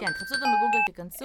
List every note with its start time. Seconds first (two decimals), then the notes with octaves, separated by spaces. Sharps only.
0.07 G6
0.20 G6
0.34 G6
0.45 G#5
0.73 E7